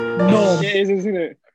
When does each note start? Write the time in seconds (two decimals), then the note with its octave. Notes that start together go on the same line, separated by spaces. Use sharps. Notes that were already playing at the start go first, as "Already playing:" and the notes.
Already playing: A#2 A#4
0.19 F3 A#3 D5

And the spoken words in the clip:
norm. It is, isn't it?